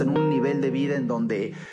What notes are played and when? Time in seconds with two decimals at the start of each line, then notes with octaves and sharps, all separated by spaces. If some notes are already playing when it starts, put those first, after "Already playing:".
Already playing: D#3 F#3 C4
0.16 A#4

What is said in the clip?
en un nivel de vida en donde